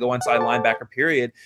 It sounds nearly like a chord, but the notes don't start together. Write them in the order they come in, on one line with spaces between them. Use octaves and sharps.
F#5 A4 D6 C5 A5